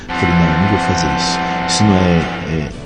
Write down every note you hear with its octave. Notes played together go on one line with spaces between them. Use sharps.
F2 E3 C5 F#5 A5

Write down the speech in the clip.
Falei, não, não vou fazer isso. Isso não é, é